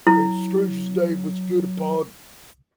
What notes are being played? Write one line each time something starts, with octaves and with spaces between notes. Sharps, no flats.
F#3 E4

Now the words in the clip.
and Scrooge's name was good upon